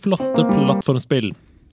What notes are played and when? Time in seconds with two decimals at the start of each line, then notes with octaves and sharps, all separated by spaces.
0.20 C4
0.34 A#3
0.49 G3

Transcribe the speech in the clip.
flotte plattformspill.